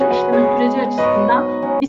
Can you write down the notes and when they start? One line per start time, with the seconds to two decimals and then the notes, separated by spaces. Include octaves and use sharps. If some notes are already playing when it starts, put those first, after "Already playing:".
Already playing: F#2 C#3 F#3 F#4 G#4 B4
0.10 F#4 B4
0.32 B2 G#3 B3 G#4 C#5
0.98 G#2 F#3 B3 F#4 B4 D#5
1.62 F#3 C#4 F#4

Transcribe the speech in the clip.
işleme süreci açısından bir